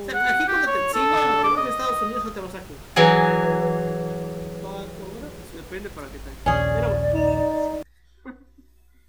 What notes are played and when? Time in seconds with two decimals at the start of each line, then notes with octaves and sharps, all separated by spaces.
0.14 F#5
0.48 G4
0.67 C#5
0.94 A4
1.44 D6
1.57 D#5
2.96 E3 F#3 G#4
6.46 A#1 D#2 C#4 G#4 D5
7.14 D#4